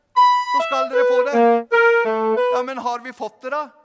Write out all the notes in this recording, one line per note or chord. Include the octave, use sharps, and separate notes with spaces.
B5
E5
B4
A#3
A#4
A3
B4